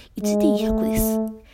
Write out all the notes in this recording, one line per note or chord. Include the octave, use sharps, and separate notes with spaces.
G#3
A3